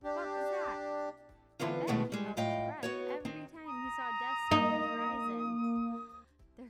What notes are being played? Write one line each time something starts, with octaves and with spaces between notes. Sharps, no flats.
D4 G4
D3 E3 B3 C4 F4
B2 D#3 G#3 A3 B3
G3 G#3
A2 F4 D#5 F5 G5
B3 F#4 C#5
D#3 C4 D#4
A#5 D#6
A#3 D#4